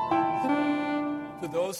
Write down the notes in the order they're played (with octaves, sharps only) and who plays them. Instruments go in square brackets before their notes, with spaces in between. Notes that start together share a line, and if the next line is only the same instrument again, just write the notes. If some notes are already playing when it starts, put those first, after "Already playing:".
Already playing: [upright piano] A5 B5 C6
[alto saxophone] E4 [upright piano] G5
[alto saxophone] C4
D4